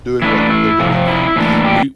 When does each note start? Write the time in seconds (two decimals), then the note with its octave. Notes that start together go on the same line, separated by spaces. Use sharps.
0.22 E3 A3 D4 E4
0.36 D4
0.50 E4
0.79 C3 F3 C4
1.08 E4
1.36 A2 E3 A#3 D4
1.64 G4